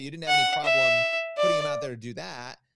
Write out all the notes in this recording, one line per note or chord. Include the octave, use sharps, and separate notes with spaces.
F#5
E5
D5